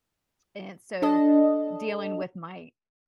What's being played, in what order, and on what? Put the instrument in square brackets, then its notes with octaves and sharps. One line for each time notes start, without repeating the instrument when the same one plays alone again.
[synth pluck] D4 A4 D#5